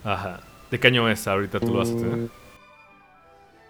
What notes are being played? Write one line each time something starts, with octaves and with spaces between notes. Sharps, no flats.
A#2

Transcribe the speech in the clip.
Ajá. ¿De qué año es? Ahorita tú lo vas a tener.